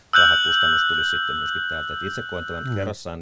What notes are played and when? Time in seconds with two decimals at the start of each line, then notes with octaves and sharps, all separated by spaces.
0.13 E6 F#6 G6 F#7